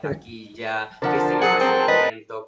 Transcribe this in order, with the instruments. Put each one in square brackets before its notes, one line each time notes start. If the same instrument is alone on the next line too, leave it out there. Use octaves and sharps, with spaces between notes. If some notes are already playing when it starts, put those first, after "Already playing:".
[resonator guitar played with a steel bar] D3 F3 F#5 [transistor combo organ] A#4 C5 A5
[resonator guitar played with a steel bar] F#3 G#4 G#5 [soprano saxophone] F#5
[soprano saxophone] C4
[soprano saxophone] B4 [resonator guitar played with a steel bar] D#5